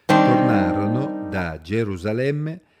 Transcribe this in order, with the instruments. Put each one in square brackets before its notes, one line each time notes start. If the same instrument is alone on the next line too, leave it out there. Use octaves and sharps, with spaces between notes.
[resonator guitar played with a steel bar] D#3 C4 D4 [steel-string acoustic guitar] G3 D#4